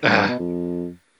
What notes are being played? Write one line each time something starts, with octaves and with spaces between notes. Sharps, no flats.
G2
G2
B2
F2